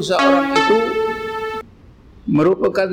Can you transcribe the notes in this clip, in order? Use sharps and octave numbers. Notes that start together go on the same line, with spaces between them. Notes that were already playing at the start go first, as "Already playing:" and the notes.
C#4
A4